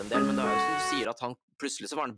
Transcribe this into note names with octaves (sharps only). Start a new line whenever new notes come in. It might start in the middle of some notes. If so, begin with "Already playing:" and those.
G#3 C#4 D#6 G#6
F#4 A4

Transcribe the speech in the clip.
en del, men det er jo som du sier at han plutselig så var han